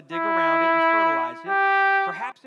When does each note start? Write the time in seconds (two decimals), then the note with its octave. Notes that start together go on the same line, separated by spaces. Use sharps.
0.13 E4
1.49 G4